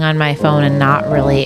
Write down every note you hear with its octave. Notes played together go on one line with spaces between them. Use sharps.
A#4
G#2 E3 G3 C5
C#5
D#5
C#2 C3 D#3 E5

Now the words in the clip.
on my phone and not really